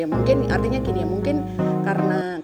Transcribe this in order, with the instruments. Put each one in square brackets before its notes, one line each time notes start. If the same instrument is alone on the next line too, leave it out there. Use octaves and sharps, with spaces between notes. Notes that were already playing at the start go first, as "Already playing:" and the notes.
[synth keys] C2 A#2 G#3 C4
C2 A#2 G#3 C4
G#1 G#2 F#3
G#1 G#2 F#3
D#3 F#3 C4 D#4
D#3 F#3 C4 D#4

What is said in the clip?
ya. Mungkin artinya gini ya mungkin karena